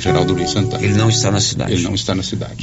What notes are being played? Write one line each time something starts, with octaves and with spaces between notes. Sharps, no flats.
D3 F#4 F#5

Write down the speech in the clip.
Geraldo Luiz Santana. Ele não está na cidade? Ele não está na cidade.